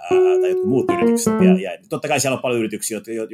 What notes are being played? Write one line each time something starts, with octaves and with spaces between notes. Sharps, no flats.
F#4
F4
A#3
A3
F#3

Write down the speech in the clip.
ää, tai jotkut muut yritykset. Ja, ja totta kai siellä on paljon yrityksiä, jotka,